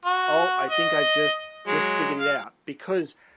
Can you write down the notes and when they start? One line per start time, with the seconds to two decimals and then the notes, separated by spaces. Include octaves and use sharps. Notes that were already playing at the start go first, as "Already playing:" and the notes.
0.05 F#4
0.70 D#5
1.67 F#3 G#3
2.20 F5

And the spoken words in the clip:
"Oh, I think I've just just figured it out," because